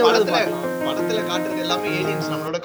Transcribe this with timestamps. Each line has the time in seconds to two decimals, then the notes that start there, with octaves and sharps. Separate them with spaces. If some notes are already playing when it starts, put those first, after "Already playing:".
Already playing: D#4
0.10 F3
0.28 D#4
0.46 F3
0.63 C4
0.81 D#4
0.99 F3
1.17 C4
1.34 D#4
1.51 D#4
1.69 G#4
1.87 D#3
2.05 D#3
2.22 D#3